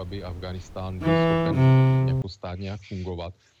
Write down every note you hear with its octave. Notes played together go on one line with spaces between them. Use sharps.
E3
C3